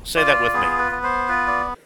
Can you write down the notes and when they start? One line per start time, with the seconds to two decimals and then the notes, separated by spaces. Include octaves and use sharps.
0.16 F4 D5
0.54 B3 G#4
0.79 B4
0.92 B3
1.03 C5
1.28 F4 B4
1.47 D5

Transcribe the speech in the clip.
Say that with me.